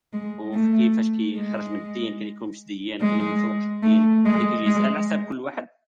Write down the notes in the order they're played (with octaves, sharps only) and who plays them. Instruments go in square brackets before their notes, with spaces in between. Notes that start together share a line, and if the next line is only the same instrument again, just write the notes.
[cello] G#3
A3
G#3
G#3
A3
G#3
G#3